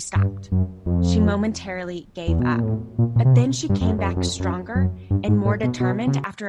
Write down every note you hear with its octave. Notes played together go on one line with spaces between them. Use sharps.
G2
F#2
F2
E2
B2
A#2
A2
A#2
A#2
C3
B2
G2
F2
F#2
F#2
F2
F#2
F2
F#2
F#2
G2
G#2
A2
B2
B2
C#3